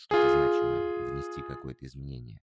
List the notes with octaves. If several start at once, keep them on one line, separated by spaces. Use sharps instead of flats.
F4 G#4